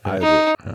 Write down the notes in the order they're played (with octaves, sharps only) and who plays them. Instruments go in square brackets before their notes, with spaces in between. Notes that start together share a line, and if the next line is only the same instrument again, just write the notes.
[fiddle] D#4